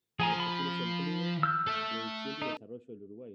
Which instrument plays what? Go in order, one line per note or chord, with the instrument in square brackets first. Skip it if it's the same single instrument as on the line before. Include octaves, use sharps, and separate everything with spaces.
[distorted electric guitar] F3 [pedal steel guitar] G#4 G#5 A#5
[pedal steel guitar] B5
E6 F6 G6
[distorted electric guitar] A4 E5
[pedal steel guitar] D#4